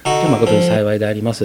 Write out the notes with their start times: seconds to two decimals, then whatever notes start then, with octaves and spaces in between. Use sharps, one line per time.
0.05 D3 D#4 F#4
0.26 D3
0.47 F3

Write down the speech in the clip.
当に誠に幸いであります。